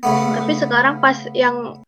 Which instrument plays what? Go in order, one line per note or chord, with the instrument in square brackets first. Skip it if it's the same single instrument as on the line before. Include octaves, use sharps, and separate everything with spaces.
[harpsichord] C#3 A3 B3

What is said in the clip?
Mm-hmm. Tapi sekarang pas yang